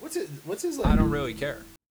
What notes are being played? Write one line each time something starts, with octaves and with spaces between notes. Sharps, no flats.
A#3
A3
G#3
E4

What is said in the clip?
What's his? What's his? Like, I don't really care.